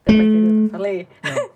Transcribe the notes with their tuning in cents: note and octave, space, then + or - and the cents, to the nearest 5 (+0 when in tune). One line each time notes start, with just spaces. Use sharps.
A3 -30